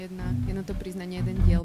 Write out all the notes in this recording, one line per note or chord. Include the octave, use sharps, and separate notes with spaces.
G1 C3
D3
D4
A#2
F#1 F2